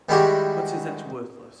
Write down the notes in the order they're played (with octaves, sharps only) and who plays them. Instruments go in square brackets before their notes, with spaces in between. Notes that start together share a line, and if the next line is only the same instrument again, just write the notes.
[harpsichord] D#3 G3 G#3 E4 F#4 G4